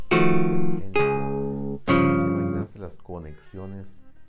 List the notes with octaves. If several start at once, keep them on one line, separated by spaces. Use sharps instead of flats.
D#3 F3 A3 F#4
C#2 G#4
G2 C#3 F3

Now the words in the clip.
tu inteligencia, ¿puedes imaginarte las conexiones